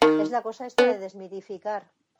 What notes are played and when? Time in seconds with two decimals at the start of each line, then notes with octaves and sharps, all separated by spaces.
0.02 D#3
0.78 B3